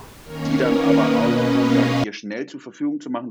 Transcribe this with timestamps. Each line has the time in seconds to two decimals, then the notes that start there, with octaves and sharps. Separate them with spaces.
0.24 D#3 A#3 C#4 A#4 C#5
0.64 B4 D#5
1.04 B2 A#3 C#4
1.44 C#5 F5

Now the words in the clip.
die dann aber auch sozusagen dir schnell zur Verfügung zu machen.